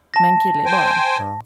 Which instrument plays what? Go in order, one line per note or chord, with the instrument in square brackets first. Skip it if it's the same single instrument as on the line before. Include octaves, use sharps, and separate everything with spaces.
[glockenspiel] A5 A#6
[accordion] C5 G5 G#5